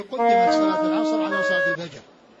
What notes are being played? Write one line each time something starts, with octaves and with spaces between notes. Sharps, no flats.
A#3
D#4
D#4
C#5